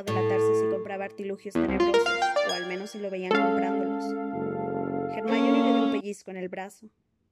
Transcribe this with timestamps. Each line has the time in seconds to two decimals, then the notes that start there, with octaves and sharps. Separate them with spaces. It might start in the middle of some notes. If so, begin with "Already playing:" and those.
0.07 A2
1.55 E2
1.69 C2
1.80 F4
1.94 A#4
2.06 F5
2.22 G5
2.36 D5
2.49 G#6
3.31 G#3 C#4 A4 F5
4.33 F#1
5.28 A#3 C#4